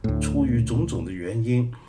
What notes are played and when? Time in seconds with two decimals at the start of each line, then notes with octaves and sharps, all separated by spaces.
0.04 D2 A2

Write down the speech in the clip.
出于种种的原因，